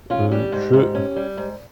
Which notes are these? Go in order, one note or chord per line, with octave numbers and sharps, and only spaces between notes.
C#4 F4
G3 G4
G#2
G#2
C#4
G3
G#2